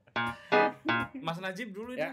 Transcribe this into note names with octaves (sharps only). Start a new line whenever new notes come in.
A#2
G3 B3 D#4 G#4
A#2